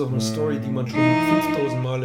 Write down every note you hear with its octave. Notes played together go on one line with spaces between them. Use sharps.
A2
E3 D#4